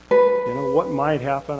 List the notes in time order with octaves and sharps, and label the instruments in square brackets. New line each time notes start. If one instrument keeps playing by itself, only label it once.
[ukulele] B4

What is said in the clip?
you know, what might happen.